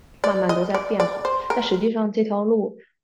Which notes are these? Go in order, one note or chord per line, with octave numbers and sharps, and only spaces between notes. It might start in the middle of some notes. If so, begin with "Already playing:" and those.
D5
D#5
D5
D5
C5
A#4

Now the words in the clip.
慢慢都在变好，但实际上这条路，